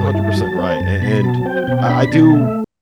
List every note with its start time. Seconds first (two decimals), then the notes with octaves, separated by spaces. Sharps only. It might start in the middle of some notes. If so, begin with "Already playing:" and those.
Already playing: G2 A5
0.14 E4
0.37 F#3
0.58 C4
0.80 F#2
1.02 B2 B5
1.24 F#3 A5
1.46 C4 G5
1.67 B2 G5
1.89 D4 B5
2.12 B2 A5
2.33 A3 E5